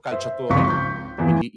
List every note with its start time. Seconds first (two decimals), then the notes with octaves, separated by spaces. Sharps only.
0.11 C5 E5
0.50 G#1 C#2 F3 C4 C#6 B6
0.70 G6
1.18 E2 E3 F3